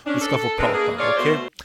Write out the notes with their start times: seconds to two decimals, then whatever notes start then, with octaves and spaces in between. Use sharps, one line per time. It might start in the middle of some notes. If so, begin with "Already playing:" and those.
0.06 C#4 D4
0.22 A4
0.58 C4 D4 D#4 G#4 A#4 B4
0.74 A#3 G#4
0.99 F4 C#5 D5
1.17 B2 A3 C5